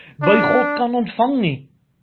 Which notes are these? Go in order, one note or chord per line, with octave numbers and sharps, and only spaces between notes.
D4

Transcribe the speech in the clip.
by God kan ontvang nie.